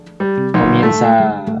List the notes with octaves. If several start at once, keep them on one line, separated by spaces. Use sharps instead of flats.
G3
B1
A3